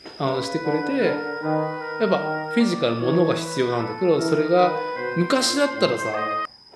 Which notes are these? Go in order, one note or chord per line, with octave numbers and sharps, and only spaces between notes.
C#3 B4
D3
D3 A#4
D#3 B4
A#4
D#3
D5
E3 C#5
B4
A4
E3 A#4
D#3 B4
B2 C5
A#2
A2
A2 D#5